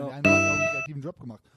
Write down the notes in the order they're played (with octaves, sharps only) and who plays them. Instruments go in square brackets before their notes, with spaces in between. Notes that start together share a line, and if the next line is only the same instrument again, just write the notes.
[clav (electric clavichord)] G2 E4 [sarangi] E5 [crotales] E7